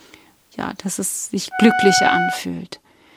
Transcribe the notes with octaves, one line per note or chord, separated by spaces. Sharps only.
F#5